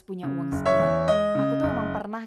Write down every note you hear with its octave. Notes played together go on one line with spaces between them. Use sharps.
C#3
F#1
C#5 E5
E2
G#3 D#5
C#3
F#1